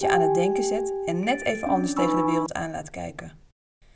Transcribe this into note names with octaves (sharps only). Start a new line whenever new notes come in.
G4 G5 G#5
A6 D7
C#4 D4
D#4 B4 G#5 B5 C#6 E6